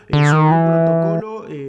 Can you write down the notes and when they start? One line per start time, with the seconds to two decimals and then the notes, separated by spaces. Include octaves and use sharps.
0.13 D3
0.32 D#3
0.51 E3